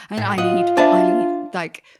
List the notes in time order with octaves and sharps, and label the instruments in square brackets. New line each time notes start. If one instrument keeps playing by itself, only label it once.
[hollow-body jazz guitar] A2
[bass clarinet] F4 [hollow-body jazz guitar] D#5 F#5
[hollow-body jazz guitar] D4 G#5 A5 [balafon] C5 E5